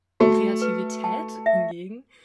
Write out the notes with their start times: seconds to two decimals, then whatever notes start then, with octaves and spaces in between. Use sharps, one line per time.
0.20 A3 F#4
0.62 B4
1.04 A5
1.46 E5